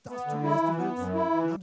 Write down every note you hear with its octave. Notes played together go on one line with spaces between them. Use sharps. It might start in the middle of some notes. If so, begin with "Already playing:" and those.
B3
D3
E4
E3
B3
F#2
E4
E3